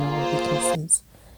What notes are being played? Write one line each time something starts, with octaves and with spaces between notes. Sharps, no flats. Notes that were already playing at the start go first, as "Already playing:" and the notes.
Already playing: A#3 F4 G#4
C5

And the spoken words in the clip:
in our weaknesses.